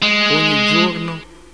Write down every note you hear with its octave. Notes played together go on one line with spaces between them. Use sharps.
G#3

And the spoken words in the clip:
ogni giorno